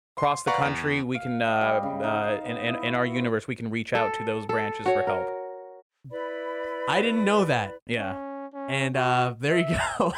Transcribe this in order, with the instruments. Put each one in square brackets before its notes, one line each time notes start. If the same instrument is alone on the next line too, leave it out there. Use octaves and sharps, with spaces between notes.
[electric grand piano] C6
B4 D5 F5 F#5 A#5 C#6
E2
[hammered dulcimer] F5
D#5
G3
C#3
D#4
F5
B3
E4
F#4
C5
[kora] A4
A4
F#4 C#5
A#4
[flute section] E4 B4 D5 B5
[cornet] C#4
C#4
F#4
E5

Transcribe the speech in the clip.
cross the country, we can uh, uh, in, in in our universe we can reach out to those branches for help. I didn't know that. Yeah. And uh, there you go.